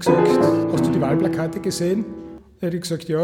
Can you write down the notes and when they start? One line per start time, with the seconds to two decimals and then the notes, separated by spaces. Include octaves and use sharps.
0.06 F2 D3 F3 B4
0.18 G#4
0.30 C4
0.40 A2 E3 D4
0.75 E2 C3 E3
1.10 E3